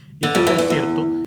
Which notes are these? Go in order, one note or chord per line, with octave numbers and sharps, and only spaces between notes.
D3
F2
E3
E2
E2